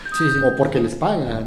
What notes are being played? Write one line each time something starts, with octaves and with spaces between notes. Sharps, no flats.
G6
D#6
G6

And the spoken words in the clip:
o porque les pagan.